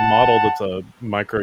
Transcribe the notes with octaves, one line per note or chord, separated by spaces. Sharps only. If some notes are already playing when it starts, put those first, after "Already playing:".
Already playing: F#5 A5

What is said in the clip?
model that's a micro